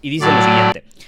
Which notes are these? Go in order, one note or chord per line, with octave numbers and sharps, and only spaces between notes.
A2 F#3 A3 D5